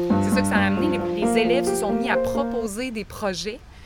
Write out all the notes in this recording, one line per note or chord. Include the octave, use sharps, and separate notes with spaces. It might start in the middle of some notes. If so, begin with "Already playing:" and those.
Already playing: F3
G2
G2
G2
F3
F3
A#3
F3
G4
A#3
C5
A#3